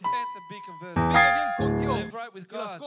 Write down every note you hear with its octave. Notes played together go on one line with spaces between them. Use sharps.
B5
E2
F5 G5 D#6 G#6 A6 C7
D1